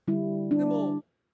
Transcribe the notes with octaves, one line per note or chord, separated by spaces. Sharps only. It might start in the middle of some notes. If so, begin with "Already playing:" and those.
D3 G3 E4
D4